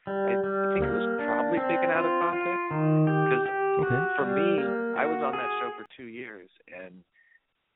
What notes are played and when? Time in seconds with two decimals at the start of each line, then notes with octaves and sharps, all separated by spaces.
0.07 G3
0.44 G3
0.82 A#3
1.19 D4
1.57 C4
1.95 F4
2.33 F4
2.71 D#3
3.07 G4
3.46 G4
3.83 F#4
4.21 G3
4.58 A#3
4.96 F#4
5.33 G#4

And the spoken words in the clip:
I, I think Right. it was probably taken out of context because Okay. for me, I was on that show for two years, and